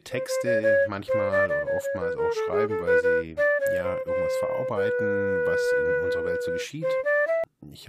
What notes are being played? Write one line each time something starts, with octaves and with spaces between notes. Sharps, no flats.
C5
C5
C#5
C#5
C5
D5
D5
C#5
C#5
B4
A#4
A4
G#4
A4
B4
B4
D5
C#5
C5
C5
B4
C5
D5
E5